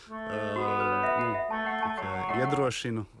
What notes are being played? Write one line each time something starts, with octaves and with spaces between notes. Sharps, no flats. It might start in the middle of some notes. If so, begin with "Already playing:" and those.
A3
A4
B3 F#4
A4
B4
C#5
E5
F#5
E5
A3 A5
A3 F#5
A3 A5
F#3 F#5
F#3 F#5
A3 F#5
F#3 F#5